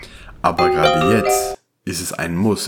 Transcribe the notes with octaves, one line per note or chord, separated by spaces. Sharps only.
F#4 G5
C5 F5 D#6
G4 D6
G4 D#5 F#5